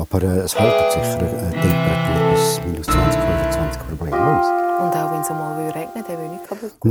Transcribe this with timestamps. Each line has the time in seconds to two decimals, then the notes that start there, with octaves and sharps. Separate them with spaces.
0.55 G#4 B4 D5 E5 G5
0.94 A#2
1.53 C3 E3 C4
2.15 A4
2.88 B1 D3 D#3 A3 C4 E4 E6
4.12 F4 G4 D#5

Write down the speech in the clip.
Aber äh, es haltet sicher eine Temperatur bis minus 20, 25 problemlos. Und auch wenn es mal regnet, dann will nicht kaputt gehen?